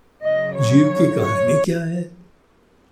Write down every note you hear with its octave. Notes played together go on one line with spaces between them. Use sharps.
C#3 F#3 D#5
C#5
C#5